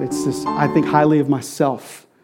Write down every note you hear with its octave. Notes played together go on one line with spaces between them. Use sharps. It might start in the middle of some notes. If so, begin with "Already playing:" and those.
Already playing: F#3 G5
D3
D3
A3 A5 C6
F#3
D3